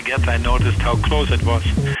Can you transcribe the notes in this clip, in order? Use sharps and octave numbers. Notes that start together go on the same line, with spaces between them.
D#2
F1
G2
G#1
G#2
B1
D#2
F2
C#2
C#3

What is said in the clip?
get, I noticed how close it was.